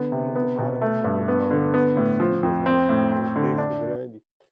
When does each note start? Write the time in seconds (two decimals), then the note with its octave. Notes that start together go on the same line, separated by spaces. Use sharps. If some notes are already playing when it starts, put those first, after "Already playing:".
Already playing: D3 B3
0.12 C3
0.36 B3
0.58 B2
0.81 A3
1.04 G2
1.28 B3
1.51 D3
1.74 B3
1.97 A2
2.20 F3
2.43 F2
2.66 C4
2.89 A2
3.12 C4
3.36 D3
3.58 D4